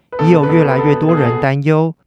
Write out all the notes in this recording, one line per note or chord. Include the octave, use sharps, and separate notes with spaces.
B4
B2 A4
B2
B4
B2 A4
B2
B4
B3 A4
B2
B3 G#4
A4
B2 G#4